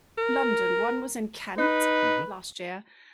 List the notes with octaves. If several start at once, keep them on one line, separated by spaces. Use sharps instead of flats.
A#4
D#4 B4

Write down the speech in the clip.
London. One was in Kent mm-hmm. last year,